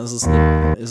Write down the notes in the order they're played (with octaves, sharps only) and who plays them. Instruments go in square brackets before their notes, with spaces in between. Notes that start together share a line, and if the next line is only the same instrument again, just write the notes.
[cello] D#2